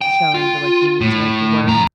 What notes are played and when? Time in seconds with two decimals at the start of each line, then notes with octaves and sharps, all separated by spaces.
0.01 G5
0.34 F4
1.01 A2
1.67 F2 A#5